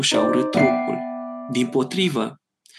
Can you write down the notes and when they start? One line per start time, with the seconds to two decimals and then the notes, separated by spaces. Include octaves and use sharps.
0.11 D#4 C5 D5
0.54 B3 D5 E5 G5 C7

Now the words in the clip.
și-a urât trupul. Din potrivă,